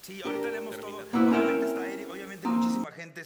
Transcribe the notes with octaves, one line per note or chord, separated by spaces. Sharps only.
D4 G4 A#4
A#3 B3 E4 B4 C5
C4 C#4 E4 A#4 E5 G5
A#3 C4 D#4